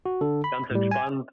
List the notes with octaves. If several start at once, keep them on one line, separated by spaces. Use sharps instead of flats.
F#4
D3 A4
B5
A2 G3
G#5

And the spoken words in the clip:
ganz entspannt.